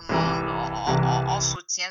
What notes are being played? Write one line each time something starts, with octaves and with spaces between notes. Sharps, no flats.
C2 C3 E3
C2 C3 E3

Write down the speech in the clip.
monde, on, soutient